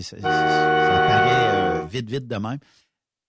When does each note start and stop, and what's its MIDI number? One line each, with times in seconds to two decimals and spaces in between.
0.24 1.83 39
0.24 1.83 51
0.24 1.83 66
0.24 1.83 78